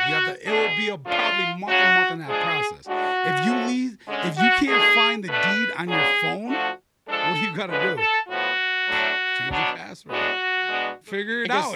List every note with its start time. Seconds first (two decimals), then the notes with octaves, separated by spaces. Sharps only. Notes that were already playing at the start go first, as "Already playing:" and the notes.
Already playing: F#4
0.46 B2 A3 D4 G#4
1.06 C#3 F3 A3 D4 F4
1.66 C#3 F#3 C#4 F#4
2.27 F3 G#3 D4 G#4
2.87 A2 G#3 D4 F#4
3.46 F3 A3 C#4
4.08 D3 G#3 C#4
4.37 F#4
4.67 B2 A3 D4 G#4
5.27 B2 A3 D4 B4
5.88 C#3 F#3 B3 D4 G#4
6.48 F3 A3 D4 F#4
7.08 F3 G#3 D4 A4
7.67 D3 F3 G#3 C#4 B4
7.98 A4
8.28 A2 F3 B3 F#4
8.88 A2 F#3 A3 D4
9.49 B2 F#3 B3 D4
10.09 A2 G#3 B3 D4 F#4
10.69 B2 G#3 B3 D4